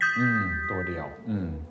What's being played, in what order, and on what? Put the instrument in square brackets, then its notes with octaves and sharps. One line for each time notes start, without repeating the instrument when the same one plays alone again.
[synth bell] D#6 G6 A6 B6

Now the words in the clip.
อืมตัวเดียวอืม